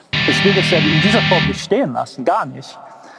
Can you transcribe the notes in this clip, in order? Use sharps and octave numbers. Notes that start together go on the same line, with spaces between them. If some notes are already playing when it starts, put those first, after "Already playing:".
D#2 G3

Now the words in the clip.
Also ich will das ja in dieser Form nicht stehen lassen, gar nicht.